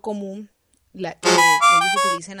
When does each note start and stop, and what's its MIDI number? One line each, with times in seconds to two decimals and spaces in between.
1.25 1.37 53
1.25 1.37 54
1.25 1.37 56
1.38 1.55 80
1.38 1.55 83
1.62 1.77 77
1.62 1.77 86
1.81 1.96 79
1.96 2.13 73